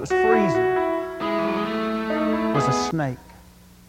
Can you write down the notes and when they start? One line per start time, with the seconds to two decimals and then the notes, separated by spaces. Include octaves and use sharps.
0.10 F#4
0.32 E4
0.55 F#4
0.76 E4
1.21 G#3 E4
1.38 E3
1.47 F#3
1.56 G#3
1.65 A3
2.10 D#4
2.33 E4
2.55 B3 G#4